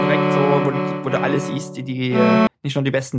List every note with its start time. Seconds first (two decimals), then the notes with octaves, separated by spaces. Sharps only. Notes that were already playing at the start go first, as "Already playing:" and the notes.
Already playing: D3 F#3
0.72 D3 F#3
1.07 D3 F#3
2.13 F#3 A3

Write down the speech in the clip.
direkt so, wo du, wo du alles siehst, die, die, äh, nicht nur die besten